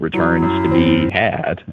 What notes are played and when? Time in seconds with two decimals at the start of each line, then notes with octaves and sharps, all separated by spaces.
0.13 F#3 E4
0.42 F#2
0.71 C4